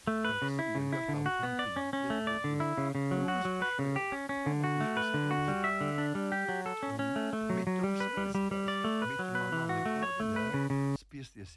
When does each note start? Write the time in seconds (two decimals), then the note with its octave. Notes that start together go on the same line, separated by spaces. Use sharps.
0.07 A3
0.25 B4
0.42 C#3
0.59 E4
0.75 C#3
0.93 E4
1.08 D3
1.26 F#4
1.43 B3
1.59 D5
1.76 C#4
1.93 C#4
2.10 A3
2.27 D5
2.44 D3
2.60 E4
2.78 C#3
2.95 C#3
3.11 F#3
3.28 F#4
3.45 F#3
3.62 B4
3.79 C#3
3.96 G4
4.12 C#4
4.29 C#4
4.46 D3
4.64 F#4
4.80 A3
4.97 B4
5.14 D3
5.31 F#4
5.48 G3
5.64 E5
5.81 D3
5.98 D4
6.15 G3
6.32 G4
6.49 F#3
6.66 A4
6.83 C#4
6.99 C#4
7.16 A3
7.33 A3
7.50 F#3
7.67 F#3
7.84 G3
8.00 B4
8.17 G3
8.35 G3
8.51 G3
8.68 D5
8.84 A3
9.02 B4
9.19 F#3
9.35 B4
9.52 E3
9.69 F#4
9.86 A3
10.03 C#5
10.20 A3
10.36 B4
10.54 C#3
10.70 C#3